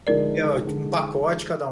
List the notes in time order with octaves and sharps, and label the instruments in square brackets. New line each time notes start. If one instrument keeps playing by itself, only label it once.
[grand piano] D3 F3 G#3 D#4 [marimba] A#4 D5
[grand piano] D3 G#3